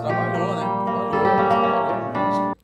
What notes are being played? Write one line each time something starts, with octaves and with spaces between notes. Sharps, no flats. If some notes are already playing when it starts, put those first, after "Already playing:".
Already playing: A#2 A3
F3 G4
A#3
G3
A#3
G3 A4
G4
A#3 C#4
A#3
A3 C#4
A#2
G3 D4